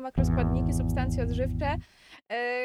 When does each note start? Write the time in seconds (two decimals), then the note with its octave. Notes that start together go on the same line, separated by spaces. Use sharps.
0.18 G#1 E2